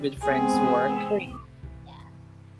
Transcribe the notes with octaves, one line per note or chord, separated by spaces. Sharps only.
G#3 B3 C4 G#4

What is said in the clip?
with Friends work.